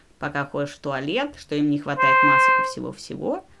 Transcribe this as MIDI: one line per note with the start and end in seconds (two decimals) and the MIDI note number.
1.99 2.70 72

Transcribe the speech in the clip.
пока ходишь в туалет, что им не хватает масок и всего-всего.